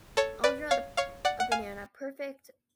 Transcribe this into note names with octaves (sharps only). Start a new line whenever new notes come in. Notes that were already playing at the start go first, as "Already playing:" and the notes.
A4 C#5
B4 D5
C#5 F5
C#5 F5
D5 F#5
F#5
F5 G#5